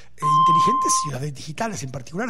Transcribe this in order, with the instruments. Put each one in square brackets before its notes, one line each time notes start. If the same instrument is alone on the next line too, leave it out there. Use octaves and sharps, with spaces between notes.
[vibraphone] C6